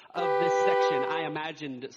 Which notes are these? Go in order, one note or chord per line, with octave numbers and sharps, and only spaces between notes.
G4 B4